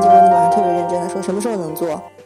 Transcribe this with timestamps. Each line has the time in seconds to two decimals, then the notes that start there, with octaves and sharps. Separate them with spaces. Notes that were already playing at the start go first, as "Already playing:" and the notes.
Already playing: F3 F4 G4
0.10 G5
0.31 A#5
0.51 G5